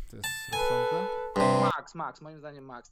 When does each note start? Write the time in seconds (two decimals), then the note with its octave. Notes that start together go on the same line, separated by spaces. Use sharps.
0.24 A5
0.53 A4 B4 G#5
1.36 G2 C3 C6